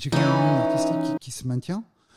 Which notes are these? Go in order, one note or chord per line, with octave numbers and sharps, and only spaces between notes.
E3 C#4 D#4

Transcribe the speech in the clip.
j'ai quand même une ligne artistique qui, qui se maintient.